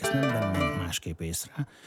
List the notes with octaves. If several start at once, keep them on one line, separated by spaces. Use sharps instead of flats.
A3 G4
D5
E2
D5
D3
D5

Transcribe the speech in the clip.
Ezt nem vennénk másképp észre,